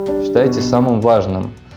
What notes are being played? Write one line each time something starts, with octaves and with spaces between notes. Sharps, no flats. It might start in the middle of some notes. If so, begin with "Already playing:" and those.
Already playing: G3
D4
B2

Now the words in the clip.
считаете самым важным?